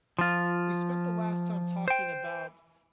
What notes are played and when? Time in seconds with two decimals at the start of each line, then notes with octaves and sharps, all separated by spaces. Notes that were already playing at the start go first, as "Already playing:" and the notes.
0.19 F3 F4
1.88 C5 G5